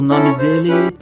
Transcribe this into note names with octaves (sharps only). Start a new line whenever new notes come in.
C#4 E4 A4
C#5
C5
C#4 E4 G4 B4